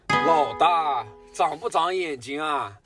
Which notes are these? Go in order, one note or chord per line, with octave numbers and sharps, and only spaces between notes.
B3 G#4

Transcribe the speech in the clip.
老大长不长眼睛啊？